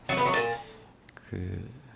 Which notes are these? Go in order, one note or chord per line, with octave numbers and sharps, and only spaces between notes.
F#3
B3
F#3
A#2